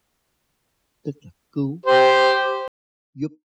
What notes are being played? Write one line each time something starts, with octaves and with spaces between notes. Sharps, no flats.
G4 C5